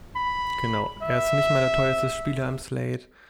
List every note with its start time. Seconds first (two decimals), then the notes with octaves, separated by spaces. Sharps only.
0.16 B5
1.02 E5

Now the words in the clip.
Genau, er ist nicht mehr der teuerste Spieler im Slate.